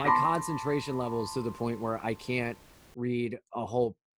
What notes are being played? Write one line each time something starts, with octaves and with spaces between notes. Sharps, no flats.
A5 B5 C6 D6 A#6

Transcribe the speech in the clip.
my concentration level is to the point where i can't read a whole